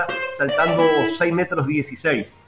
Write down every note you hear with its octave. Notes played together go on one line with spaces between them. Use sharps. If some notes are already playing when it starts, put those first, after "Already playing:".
C5
D5
E5
D5
E4